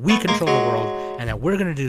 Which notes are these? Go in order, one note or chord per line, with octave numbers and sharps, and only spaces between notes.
A3 B3
G#3 A#3
F#3 G#3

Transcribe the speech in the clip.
we control the world and that we're gonna do